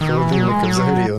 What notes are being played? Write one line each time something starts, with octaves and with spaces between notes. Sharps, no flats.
D#3
E3
F#3
G#3
F#3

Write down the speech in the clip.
холодильника взагалі його